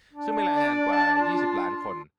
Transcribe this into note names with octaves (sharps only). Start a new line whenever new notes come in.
D4
D5
A5
F4